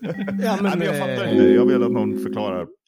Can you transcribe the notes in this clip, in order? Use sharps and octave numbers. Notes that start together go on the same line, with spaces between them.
G3
C#5
G#3 A3 C4 E4 F#4 C5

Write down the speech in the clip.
Ja, Nej, men jag fattar eh, inte. Jag vill att någon förklarar